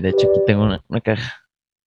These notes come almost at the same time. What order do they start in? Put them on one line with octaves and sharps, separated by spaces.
G4 B4 D5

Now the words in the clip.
De hecho, aquí tengo una, caja.